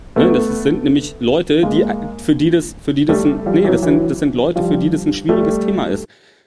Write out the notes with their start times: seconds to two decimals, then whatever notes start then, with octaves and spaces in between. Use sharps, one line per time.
0.16 A3 B3
1.63 G#3 A#3
3.09 G3 A3
3.46 F3 G3
3.64 E3 F#3
3.82 E3 F#3
4.56 F3 G3
5.29 G3 A3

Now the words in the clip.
Ne, das sind nämlich Leute, die, für die das, für die das ein, nee, das sind, das sind Leute, für die das ein schwieriges Thema ist.